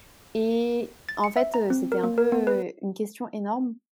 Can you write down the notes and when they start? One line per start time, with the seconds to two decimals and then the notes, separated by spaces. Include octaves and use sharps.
1.09 A6
1.24 C#7
1.37 E5
1.54 A#5
1.70 C4
1.92 A#4
2.03 A#3
2.18 A#4
2.32 B3
2.47 B4